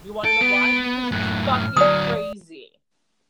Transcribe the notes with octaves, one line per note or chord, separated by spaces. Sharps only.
A4 D7
B3
F#2 A2 F#6
F6
D2 F#3 D5 D#6